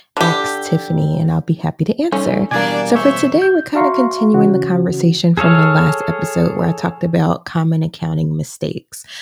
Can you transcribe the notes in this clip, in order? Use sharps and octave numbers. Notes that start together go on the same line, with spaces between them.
D3 G4
G3 C#4 D#4 A4
B2 E3 G3 A#3 D4 D5 G#5
C5 C#5 E5
G6
F#4 E5 F5 A#5 C6 C#6
C#3 E3 C#4 F#4
G#4 A4 C#5 F5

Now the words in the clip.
Ask Tiffany, and I'll be happy to answer. So, for today, we're kind of continuing the conversation from the last episode where I talked about common accounting mistakes